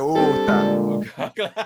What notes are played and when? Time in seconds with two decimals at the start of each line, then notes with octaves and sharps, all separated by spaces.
0.15 G3 C4 D4 A4
0.48 A#2 D3 G#3